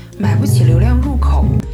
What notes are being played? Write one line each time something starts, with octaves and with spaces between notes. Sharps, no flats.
G#2 C3 G#3
B2
C#2
C#2
F#1 D2 B2 G#3